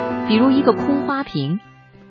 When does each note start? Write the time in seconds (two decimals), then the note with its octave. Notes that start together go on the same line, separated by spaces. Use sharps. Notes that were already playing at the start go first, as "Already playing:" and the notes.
Already playing: A2 F#3 B3 B4 E5 A5
0.10 B3
0.34 A2
0.56 F#3
0.80 B3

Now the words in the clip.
比如一个空花瓶，